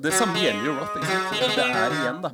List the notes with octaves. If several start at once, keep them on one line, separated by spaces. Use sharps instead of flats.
F#3
G#3
D#3
F#3
G#3
B3
G#3
B3
F#3
D#3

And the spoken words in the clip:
det samme gjelder jo Roth. ikke sant? Det er igjen da,